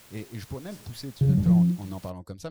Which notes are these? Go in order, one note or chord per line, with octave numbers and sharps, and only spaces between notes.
C#3
F#3
G2
F3